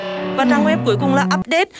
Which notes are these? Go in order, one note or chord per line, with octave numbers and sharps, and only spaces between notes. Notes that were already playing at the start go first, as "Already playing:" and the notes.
Already playing: F#3 D5
D4
B3
B2
F#3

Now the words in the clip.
Và trang Dạ. web cuối cùng là update.